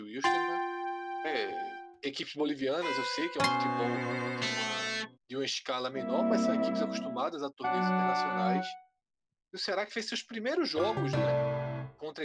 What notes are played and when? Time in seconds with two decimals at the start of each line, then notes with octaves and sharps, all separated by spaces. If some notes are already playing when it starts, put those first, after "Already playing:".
0.24 F4 F#5 G5 C6 A6
2.80 B4 C5
3.40 B2 C#4 C5 C6
4.43 A3
5.93 G3 A#3 C4 E4 E5
7.64 F#3 D4 F#5
10.76 G#1 F4 D6
10.97 C#3 G4
11.13 C2 A2 C3 A3 D5